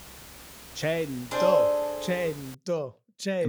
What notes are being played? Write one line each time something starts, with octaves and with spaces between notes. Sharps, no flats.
D4 G#4 A4 C5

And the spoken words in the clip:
100, 100, 100.